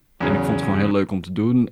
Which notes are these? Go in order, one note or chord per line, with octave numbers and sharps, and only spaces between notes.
E2 C#3 F#3